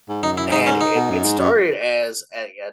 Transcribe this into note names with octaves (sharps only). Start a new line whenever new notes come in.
G#2
F#2 D#4
E4
G#2 D#4
C#4
D#4
B2
F#2
G#2
F#2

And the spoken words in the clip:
And it, it started as at,